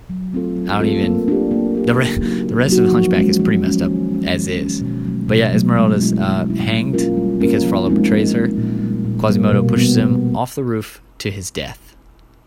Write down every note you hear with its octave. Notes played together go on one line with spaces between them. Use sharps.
F#3
A3 C4 F4 A4
F#3
A3 C4 F4 A4
A#3
D4 G4
A#3
D4 G4
C#3
F#3 A#3 D#4 F#4
C#3
F#3 A#3 D#4 F#4
F3
G#3 C#4
F3
G#3 C#4
D#3
G#3 C#4
D#3
G#3 C#4
B2
F#3 A3
B2
F#3 A3
G#3
C#4 E4
G#3
C#4 E4
G3
A#3 C#4 F4 A#4
G3
A#3 C#4 F4 A#4
F3
G#3 C4 D#4
F3
G#3 C4 D#4
A#2
G3 A#3
A#2
G3 A#3
B2
G3 B3
B2